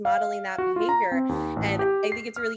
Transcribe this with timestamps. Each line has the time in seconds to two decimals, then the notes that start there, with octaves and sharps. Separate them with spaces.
0.05 F5
0.58 F#4
0.76 F4
0.89 A#5
1.12 C4
1.29 D#2
1.56 A1
1.79 G4
2.12 C7
2.36 F6